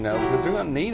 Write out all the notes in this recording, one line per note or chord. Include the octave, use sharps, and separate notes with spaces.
F#3 E4 F#4 G4